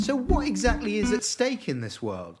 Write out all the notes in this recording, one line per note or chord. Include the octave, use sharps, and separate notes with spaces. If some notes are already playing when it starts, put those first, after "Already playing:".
Already playing: G#3
D4
D4
B3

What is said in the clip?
So what exactly is at stake in this world?